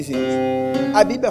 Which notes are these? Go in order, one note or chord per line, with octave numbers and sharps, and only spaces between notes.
C3
C#4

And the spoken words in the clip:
e vemos. A Bíblia